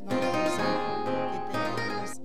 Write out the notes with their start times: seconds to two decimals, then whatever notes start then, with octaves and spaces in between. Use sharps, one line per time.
0.10 F2 D#3 C4 F4
0.22 F4
0.34 D#4
0.46 F4
0.58 D#2 D#3 C4 G#4
1.06 D#2 D#3 C4
1.53 A#2 A#3 D#4
1.65 F4
1.77 A#4
1.90 G#4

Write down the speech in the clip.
nós dois anjos, que têm umas